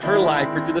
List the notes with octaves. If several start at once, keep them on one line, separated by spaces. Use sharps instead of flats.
D#3 D4 E4
G#3
C4
D#3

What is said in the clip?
her life or do the